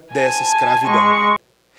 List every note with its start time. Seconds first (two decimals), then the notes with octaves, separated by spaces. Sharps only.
0.13 G#5 A5
0.88 G#3 C#6